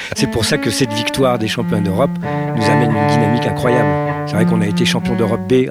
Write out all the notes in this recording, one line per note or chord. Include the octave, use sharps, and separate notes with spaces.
A3
C#4
D4
F#3
F3
D3
D3
D3
D3
F3
F3
F#3